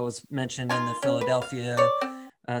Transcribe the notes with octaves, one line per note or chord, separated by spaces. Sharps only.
D#4 F4 G#5
C#4
B4
F5
C#5 D5
C4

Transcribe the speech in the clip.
was mentioned in the Philadelphia uh,